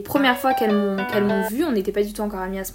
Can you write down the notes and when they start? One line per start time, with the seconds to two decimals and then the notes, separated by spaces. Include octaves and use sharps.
0.16 G3
0.27 C#5
0.51 G5
0.69 D5
0.98 B3
1.12 B2
1.29 A3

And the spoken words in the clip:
premières fois qu'elles m'ont m'ont vue, on n'était pas du tout encore amies à ce